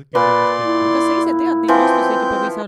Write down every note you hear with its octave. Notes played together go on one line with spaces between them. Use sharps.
A#2 B4 D5 C6
E4
E3 F3 C4 G6